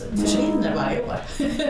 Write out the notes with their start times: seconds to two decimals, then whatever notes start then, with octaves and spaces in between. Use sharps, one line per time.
0.12 G#3
0.18 D#4
0.24 E4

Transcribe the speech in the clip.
försvinner varje år.